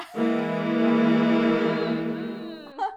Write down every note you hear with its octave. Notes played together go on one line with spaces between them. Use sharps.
E3 G#3 A#3 E4